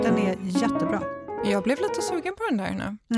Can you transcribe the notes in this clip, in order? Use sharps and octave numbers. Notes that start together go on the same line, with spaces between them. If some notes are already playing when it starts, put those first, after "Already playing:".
Already playing: G#3 B3 C#4
F#3
C#4
C#4
D#4
E4
C#5
G#4
A#4
B4
B4
A#4
G#4
F#4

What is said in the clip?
den är jättebra. Jag blev lite sugen på den där nu.